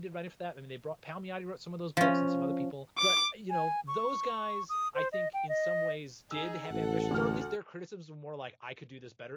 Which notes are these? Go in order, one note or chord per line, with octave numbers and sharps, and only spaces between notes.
F3 C#4
D6
G#5
C#6
D#6
C5
D#5
G5
D#5
D#4 G#4 E6
A1 A4 F#5
D2 F6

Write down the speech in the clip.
did writing for that. I mean, they brought Palmiotti wrote some of those books and some other people, but you know, those guys, I think in some ways did have ambitions, or at least their criticisms were more like I could do this better.